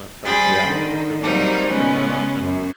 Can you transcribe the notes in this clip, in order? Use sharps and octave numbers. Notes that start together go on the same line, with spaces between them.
G3 G#4 C5 G5 B5 A6
D3 D#3
F#3 G3 A#3 C4 D#4
C#3 G#3 B3 C#4
F#2